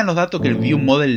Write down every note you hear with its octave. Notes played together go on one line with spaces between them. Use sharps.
A#2 F3 A3 C#4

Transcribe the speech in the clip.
en los datos que el View Model